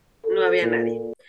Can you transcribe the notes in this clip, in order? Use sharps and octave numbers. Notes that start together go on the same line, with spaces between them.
A4
A#2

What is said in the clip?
no había nadie.